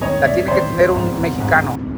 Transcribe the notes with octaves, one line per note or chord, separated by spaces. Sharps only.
D#3 C#5 D#5
D5 E5
D#3 C5 D5
G#2
G#2